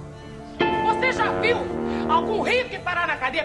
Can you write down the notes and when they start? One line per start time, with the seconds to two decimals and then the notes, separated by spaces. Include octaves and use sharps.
0.61 F#1 F4 A4 A5
1.15 F#2
1.70 D#2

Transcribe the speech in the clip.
Você já viu algum rico parar na cadeia?